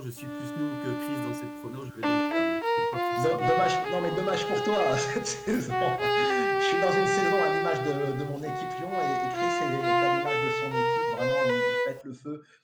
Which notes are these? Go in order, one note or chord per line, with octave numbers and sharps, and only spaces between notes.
D4
D4
E4
A#4
F4
F#4
G#4
F#4
G#4
G4
F#4
F#4
F4
F4
A4
A#4
C5
B4